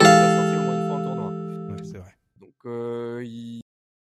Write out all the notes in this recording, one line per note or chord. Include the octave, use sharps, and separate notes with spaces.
E3 G#3 G4 A4 F5